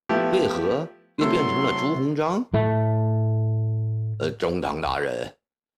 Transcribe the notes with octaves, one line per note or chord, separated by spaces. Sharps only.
F3 A3 B3 E4 G4
C3 F#3 A3 E4 C6 E6
A2 A3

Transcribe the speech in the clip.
为何又变成了朱鸿章？呃，中堂大人，